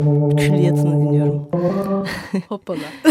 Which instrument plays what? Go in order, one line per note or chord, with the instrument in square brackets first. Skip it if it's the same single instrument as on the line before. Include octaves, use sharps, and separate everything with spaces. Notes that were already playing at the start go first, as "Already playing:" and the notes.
Already playing: [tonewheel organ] D3
F3
G3
G3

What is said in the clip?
külliyatını dinliyorum. Hoppala.